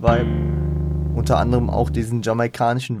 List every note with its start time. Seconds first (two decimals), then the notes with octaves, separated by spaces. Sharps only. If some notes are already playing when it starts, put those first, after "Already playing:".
0.07 D2 F3